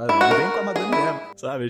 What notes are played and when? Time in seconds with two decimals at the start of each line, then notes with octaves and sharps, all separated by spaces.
0.09 E4
0.21 F#4
0.31 A#4
0.76 G#4
0.92 E4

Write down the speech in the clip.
Não vem com a Madame Eva, sabe?